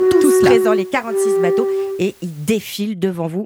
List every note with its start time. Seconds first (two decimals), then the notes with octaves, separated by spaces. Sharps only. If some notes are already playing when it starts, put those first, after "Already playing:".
Already playing: F#4
1.07 G4